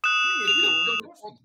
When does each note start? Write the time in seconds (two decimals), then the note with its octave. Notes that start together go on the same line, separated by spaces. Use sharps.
0.04 D#6 F#6 E7
0.48 F7